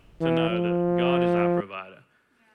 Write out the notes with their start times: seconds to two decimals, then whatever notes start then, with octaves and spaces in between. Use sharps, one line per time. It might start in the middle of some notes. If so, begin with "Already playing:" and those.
0.21 E3
0.50 F3